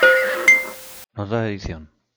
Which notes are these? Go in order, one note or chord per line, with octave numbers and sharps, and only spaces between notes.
C5
C7